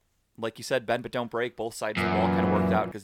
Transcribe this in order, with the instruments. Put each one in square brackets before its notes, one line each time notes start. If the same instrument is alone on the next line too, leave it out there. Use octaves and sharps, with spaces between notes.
[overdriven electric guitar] F#2 [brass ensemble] A#2 E3